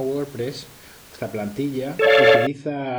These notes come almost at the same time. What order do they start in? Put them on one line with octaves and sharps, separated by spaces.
A4 C#5 D5 F5